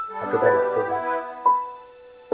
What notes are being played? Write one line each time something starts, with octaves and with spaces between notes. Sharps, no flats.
G3 A4
B3 D4
B2 E4
G3 G4
B3 G4
B3 E4
B3 B4